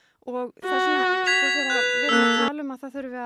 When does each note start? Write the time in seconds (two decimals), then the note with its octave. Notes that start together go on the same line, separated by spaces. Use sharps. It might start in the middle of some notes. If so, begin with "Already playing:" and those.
0.65 F#4
1.26 G#6 B6 F7
1.70 B4 F#6
2.09 A#3 A4 E6 F#6